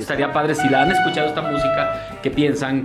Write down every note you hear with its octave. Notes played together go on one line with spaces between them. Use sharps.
D#4
F#5
E5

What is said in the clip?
Estaría padre si la han escuchado esta música, ¿qué piensan?